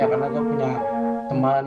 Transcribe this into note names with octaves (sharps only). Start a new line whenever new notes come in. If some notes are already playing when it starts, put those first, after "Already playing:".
A#3 A4
C#5 G#5
D#3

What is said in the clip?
ya karena gue punya teman